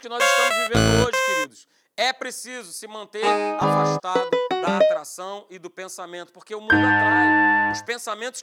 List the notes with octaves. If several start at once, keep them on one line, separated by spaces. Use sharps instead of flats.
C5 C#5 F5
E5
A1 A2 F#6
C5
G#3 D#4 G#5 D#6
D#3 G#3 B3 C4 G#4 D5
B4
B4
F#4
G3
D#5
G#2 A5 G6